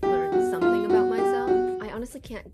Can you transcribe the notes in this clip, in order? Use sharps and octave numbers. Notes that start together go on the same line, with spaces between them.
G4
F#4
F4
F#4
G4
F#4